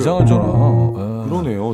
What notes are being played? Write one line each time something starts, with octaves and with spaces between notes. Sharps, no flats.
A#2
F3
G#2
A#2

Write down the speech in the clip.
이상한 전화. 네. 그러네요.